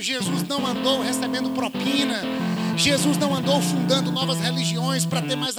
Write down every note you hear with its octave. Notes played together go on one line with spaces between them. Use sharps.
G3
D3 F3
G3 B3
A3 C4
G3 B3
A3 C4
A3 C4
A3 C4
F3 A3
F3 A3
E3
E3
D3 F3
G3
F3
E3
D3 F3
E3
E3
D3